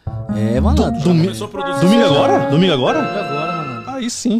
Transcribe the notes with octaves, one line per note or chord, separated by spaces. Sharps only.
A2
G#3
D#2
A#3
C#4
A1 G3 F4 A#4 C#5 E6 G6